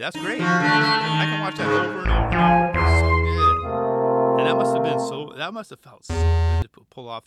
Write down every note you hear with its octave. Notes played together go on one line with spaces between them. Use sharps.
D#4
F3 F#4
D3 A3
A3
D#3
G#2 C#3
A1
F3 G#5
E2 C6
D#6
C3 A3 A#3 C4 F4
E2